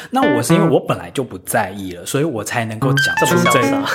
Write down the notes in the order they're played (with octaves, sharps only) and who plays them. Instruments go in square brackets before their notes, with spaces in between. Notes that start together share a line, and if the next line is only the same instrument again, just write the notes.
[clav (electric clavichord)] D4
E3
[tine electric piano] C#3
G6
A5
F3
C#6
C#4